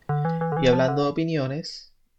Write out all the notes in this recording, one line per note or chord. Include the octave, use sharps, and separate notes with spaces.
D3
E3
E3
D3
E3
F3
D3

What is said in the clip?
Y hablando de opiniones,